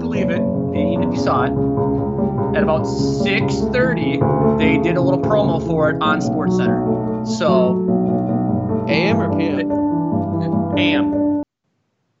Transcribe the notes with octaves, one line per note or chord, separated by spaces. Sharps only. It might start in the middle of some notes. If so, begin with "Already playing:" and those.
Already playing: E2
F#1
F#1
C#3
F#1
E2
C#3
C#2
C#3
C#2
C#2
G3
C#2
G3
C#2
C#3
G3
C#2
A3
E3
C#3
D2
A3
C#3
E3
C#3
D2
C#3
E3
C#3
B1
B1
F#3
B1
A3
A3
A3
F#3
F#3
B1
B1
B1
G2
A3
E3
G2
D4
D4
D4
E3
G2
E3
G2
D4
D4
D4